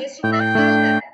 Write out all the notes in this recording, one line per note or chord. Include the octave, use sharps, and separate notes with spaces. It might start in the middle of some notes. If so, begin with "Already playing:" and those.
A2 G5
E5
G5
A3 D4